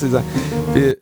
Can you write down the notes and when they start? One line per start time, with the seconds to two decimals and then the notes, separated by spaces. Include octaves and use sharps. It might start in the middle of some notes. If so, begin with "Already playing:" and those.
Already playing: F#3
0.13 D#2
0.34 D3 C4
0.52 A#3
0.57 D#2
0.68 A#3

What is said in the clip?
Sie sagen, wir,